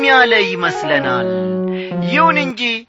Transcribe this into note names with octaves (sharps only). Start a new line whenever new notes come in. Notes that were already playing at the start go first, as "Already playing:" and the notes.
Already playing: A#4
F#4
G#4
D#4
C#4
F#3
F3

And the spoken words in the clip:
ያለ ይመስለናል። ይሁን እንጂ